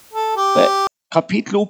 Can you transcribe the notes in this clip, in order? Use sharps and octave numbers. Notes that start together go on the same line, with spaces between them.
A4
G4